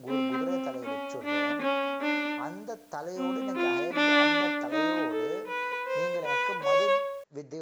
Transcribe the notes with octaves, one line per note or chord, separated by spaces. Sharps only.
C4
C4
C#4
D4
C#4
D4
C4
F4
D4
D#4
A4
B4
C5
B4
C#5